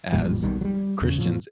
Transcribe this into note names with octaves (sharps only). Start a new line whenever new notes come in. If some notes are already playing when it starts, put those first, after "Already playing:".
A1 F2 A#2 G3
B1 B2 D#3 G3
F#3 G3
E2 C#3
A2 F3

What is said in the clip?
as Christians.